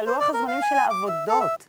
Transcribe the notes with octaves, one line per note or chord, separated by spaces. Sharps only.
C5
D5
A#4
F5
G#5
G#5
D6
E5
A4
E5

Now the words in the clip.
לוח הזמנים של העבודות.